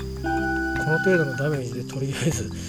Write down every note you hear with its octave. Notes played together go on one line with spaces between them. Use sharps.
E4 G5 F#6